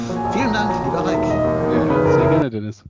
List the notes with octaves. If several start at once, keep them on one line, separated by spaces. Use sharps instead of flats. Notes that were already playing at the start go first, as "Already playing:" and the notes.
Already playing: A#2
F#3
G#5
A#1
A#1 A#5
A#2 G#5
F#3 A#5
D#2 G#5
D#3
E5
E1
E1 D#5
D#2
D#3
E2 C#5
C#3 B4
F#1 A#4
E4